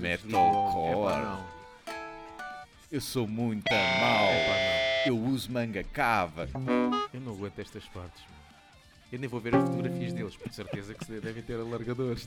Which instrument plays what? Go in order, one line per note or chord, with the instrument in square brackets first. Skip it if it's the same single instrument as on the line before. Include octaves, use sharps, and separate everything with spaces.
[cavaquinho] G5 G#5 B5 D6
G5
B4 A5
E4 A4 G#5
D5 F#5
[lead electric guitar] E5 G5
[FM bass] C2
C3
[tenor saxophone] B2 [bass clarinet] B3 [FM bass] D4
[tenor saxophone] G#4
[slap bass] C3 F3 [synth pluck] C#4 G4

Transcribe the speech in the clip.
Metalcore. É pá, não. eu sou muito a mau É pá, não. eu uso manga cava Eu não aguento estas partes. meu. Eu nem vou ver as fotografias deles, por certeza que devem ter alargadores.